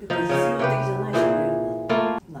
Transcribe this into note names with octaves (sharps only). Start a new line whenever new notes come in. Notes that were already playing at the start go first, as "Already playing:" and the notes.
F3 D#4
C#3 C#4 D#4
C3 G4 B4
A#2 E3 G#4 C5
A3 A#3 E4 F4